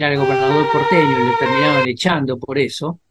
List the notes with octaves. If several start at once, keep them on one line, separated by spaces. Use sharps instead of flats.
G4
A#4
C5